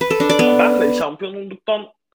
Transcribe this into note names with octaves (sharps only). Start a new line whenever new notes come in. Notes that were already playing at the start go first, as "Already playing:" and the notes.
B4
A4
D4
D5
B3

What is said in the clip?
Ben de şampiyon olduktan